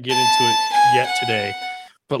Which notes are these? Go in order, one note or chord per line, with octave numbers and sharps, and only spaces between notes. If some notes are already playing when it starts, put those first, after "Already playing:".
A5
G#5
F#5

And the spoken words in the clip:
get into it yet today but